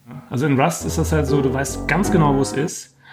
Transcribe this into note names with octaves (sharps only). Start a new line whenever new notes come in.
E2
D#2 G4
F#1
G#2 F#4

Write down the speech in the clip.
Also in Rust ist das halt so, du weißt ganz genau, wo es ist.